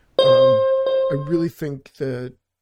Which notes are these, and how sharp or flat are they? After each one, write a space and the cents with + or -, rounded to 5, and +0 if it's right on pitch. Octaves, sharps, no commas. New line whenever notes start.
C5 +25
C5 +20